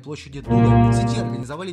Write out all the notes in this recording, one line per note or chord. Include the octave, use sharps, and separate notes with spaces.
C2 A#2 A#3